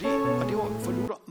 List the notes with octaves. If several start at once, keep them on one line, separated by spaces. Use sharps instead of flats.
C#4 A4 C#5
B2
G#3
A2
B3